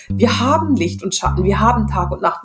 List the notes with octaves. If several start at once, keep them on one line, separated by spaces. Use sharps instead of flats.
G2
C#2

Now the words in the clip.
Wir haben Licht und Schatten. Wir haben Tag und Nacht.